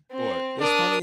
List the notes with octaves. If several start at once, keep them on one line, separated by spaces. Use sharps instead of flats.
C4
D4 A#4 D#6